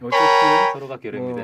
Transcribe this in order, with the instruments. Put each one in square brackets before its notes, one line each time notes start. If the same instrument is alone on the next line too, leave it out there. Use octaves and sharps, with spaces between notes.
[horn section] A#4 C#5 G5 G#5 A#5 B5